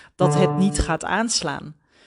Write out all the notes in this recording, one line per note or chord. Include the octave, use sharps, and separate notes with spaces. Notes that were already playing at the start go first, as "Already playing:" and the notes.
D3